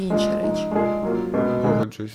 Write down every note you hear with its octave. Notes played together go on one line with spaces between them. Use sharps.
G#3 D4 F4 G#4
F3 G#3 D#4
G#3 D4 F4 G#4
F#3 A#3 F4
B2 G#3 B3
D3 G#3 D#4 G#4